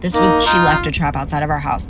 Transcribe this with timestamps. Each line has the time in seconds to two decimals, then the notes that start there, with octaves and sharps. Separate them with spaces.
0.13 A#3 D#4
0.45 D#4 F4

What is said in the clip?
This was she left a trap outside of our house.